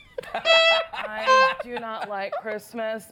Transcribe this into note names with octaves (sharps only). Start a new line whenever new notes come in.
E5
C5